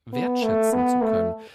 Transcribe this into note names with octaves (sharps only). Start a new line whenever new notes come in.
B3
A3
B3
A3